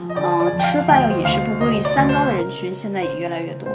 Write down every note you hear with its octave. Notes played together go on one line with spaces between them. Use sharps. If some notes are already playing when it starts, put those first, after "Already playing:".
Already playing: F3
D#5
D3 D5
D5
F2
G5
F5
D2 G5
D2 F5
D2 D#5
D5
D2
C5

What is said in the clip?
嗯，吃饭又饮食不规律，三高的人群现在也越来越多。